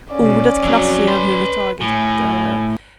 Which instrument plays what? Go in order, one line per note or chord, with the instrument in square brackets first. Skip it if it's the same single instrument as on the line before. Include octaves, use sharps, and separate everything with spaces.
[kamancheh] C#4 D5
[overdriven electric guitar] F2 F#3
B4 C6
[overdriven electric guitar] A2 [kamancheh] G#5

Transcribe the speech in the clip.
Mm. Ordet klass är överhuvudtaget eh,